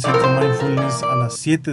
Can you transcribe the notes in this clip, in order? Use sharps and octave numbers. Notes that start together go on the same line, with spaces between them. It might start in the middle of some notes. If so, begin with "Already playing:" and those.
A2 F3 C4 D5
A#4
C5
A4
A#4
E3 A#3 D5
D5